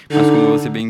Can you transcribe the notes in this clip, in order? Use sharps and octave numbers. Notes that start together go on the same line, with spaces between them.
D3 D#4